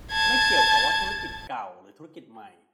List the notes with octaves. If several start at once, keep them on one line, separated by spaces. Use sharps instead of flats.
A5 G#6